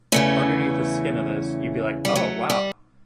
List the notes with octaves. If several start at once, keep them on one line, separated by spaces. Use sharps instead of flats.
E2 C#3 E3 A3 C#4
G3
F#3 A3
G3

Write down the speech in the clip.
underneath the skin of this, you'd be like, "Oh wow,